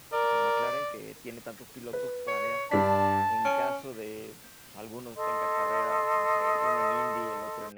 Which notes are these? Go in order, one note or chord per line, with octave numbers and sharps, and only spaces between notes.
A#4 D5
B4
C#5
G2 D4 A5 B6
C#4 D7
A4 D#5 C6